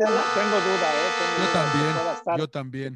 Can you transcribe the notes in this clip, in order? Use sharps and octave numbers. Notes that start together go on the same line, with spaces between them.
A#3 B3 A4